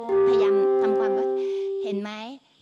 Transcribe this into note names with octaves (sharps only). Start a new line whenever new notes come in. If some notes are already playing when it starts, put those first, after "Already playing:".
Already playing: A#3
G4
C4